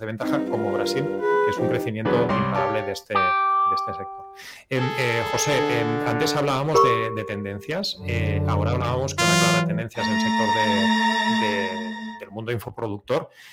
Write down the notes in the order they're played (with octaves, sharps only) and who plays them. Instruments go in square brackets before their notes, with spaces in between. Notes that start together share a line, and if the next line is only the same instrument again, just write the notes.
[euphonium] G2 [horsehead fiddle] C4 D#4
[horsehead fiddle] F4 A#4
[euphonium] G#4 [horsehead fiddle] B4
[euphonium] F3 [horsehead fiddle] D#4 G4
[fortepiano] E2 D3 F#3 B3 G#4 B4
C2 G3 C#5 C6 D6
G4 C#5 F5 A5 D6
[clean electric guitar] G4
[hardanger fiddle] G#4 A4
[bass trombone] D3
[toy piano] G4 A#4 B5 C#6
[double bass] F#2 D3
[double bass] E3 F#3 [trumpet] F4
[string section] A3 A#5 A6 A#6